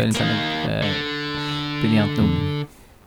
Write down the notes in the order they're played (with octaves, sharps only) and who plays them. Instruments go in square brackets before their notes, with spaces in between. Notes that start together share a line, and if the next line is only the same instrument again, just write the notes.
[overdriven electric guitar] D#3 A#3
D3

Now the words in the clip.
för Nintendo. Eh, briljant nog. Mm.